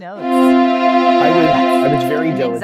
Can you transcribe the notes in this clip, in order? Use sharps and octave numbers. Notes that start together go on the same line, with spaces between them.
C4 F4 E5